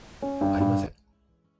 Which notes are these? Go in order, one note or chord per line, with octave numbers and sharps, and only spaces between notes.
C#4
G2
G2